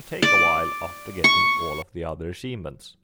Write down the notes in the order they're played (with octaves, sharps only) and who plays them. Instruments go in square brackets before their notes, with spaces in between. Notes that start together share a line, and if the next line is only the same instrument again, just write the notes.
[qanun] D5
C#6